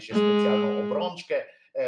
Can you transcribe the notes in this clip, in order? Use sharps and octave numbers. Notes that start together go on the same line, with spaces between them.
G#3